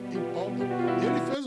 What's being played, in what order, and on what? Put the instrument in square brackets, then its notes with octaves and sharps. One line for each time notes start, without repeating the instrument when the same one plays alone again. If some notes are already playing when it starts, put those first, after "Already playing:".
Already playing: [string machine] B2 G3 B3
[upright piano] F4 G4
G4
F#4
F4
E4 F#4
E4 F#4